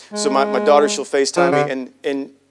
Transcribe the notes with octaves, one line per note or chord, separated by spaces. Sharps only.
G#3
F3
D3